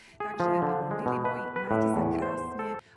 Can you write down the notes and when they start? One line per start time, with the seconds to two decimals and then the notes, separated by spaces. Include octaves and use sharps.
0.20 G#4
0.40 F3
0.62 D3
0.91 G#3
1.06 B2
1.25 B4
1.56 B4
1.71 A2
1.96 E2
2.22 C5
2.59 A4